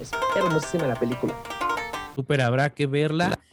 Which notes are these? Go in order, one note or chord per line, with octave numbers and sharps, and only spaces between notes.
C3 A#4
C5
C3 A#4
C5
C3 A#4
C3 G4
C3
C3
G3
A#3
A#3
G4
D3 F4
A#4
A#3 A4
D3 G4